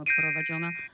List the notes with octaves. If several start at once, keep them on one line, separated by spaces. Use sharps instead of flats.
G6 A#6 C7 D7 D#7